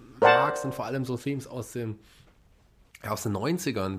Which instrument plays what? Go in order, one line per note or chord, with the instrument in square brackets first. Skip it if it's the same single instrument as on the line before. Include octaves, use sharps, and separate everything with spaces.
[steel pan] A#4 C5 D5 F#5 A5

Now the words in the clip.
mag, sind vor allem so Themes aus den, ja, aus den 90ern.